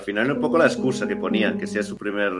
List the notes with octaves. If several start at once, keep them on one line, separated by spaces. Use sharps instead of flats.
A#3
B3
A#3
G#3
G#3
G3
G#3
G3